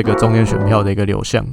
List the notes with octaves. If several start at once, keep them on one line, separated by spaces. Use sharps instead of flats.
A#3 C4 E4 F#4 A4 A#4
A3
E3 F#3 G3 B4
D4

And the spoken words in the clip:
这个中间选票的一个流向。